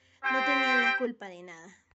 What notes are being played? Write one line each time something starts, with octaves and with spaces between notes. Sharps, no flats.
C4 G4 C5 G5